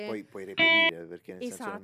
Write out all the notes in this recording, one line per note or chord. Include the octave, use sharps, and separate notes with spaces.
E4